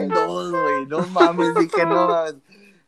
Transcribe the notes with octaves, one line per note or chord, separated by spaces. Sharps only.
A4
C5
A#4
E4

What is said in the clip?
en dos, güey. No mames, dije, no mames.